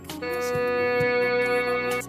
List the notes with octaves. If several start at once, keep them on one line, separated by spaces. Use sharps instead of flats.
B3